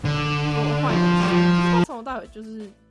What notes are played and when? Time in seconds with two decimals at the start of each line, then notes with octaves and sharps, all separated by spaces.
0.05 D3
0.89 F3
1.20 G3
1.31 F3